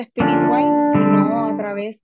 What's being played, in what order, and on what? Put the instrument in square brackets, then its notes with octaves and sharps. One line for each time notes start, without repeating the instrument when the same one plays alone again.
[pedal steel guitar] D3 F3 A#3 C#4 D4
D3 G3 C4